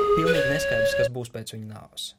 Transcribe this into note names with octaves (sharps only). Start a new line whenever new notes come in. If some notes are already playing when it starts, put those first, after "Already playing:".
Already playing: G#4
B4
C#5